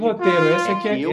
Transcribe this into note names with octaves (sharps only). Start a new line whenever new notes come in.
F4